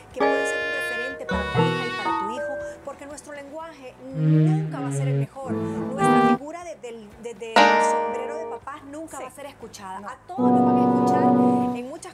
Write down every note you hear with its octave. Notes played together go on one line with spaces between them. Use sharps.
C#4 F4 G#4 A#4 D5 D#5 G#5
D2 F#3 F#4 B4
B2 E3 D#4 A#4 F#5 F7 F#7
E4 A5 D#6
D5 G6
D#3
C#3
G#2 E3 A3
D#3 A#3 B3 G4
G#3 A#3 D4 D#4 A#4
A#2 C#3 F#3 B3